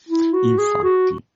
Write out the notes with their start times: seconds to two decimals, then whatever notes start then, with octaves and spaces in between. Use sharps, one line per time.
0.09 E4
0.33 F#4
0.58 G#4
0.83 F#4